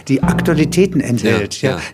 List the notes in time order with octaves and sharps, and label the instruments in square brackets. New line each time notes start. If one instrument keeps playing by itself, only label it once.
[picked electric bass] C2 B2 F3